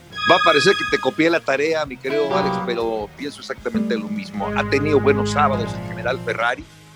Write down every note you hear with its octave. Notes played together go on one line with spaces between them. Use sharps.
D#6 G#6
E4
C2 F#3 A#3 B3 G4
G3 A3
G#1 G#3
A#2 E3 F3